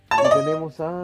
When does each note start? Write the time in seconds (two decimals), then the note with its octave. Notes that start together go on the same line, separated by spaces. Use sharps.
0.11 A5
0.18 C#5
0.24 D5
0.31 D#5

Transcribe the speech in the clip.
Y tenemos a.